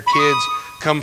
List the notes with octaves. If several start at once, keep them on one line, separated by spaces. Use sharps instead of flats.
B5
C#6
D#6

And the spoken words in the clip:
kids come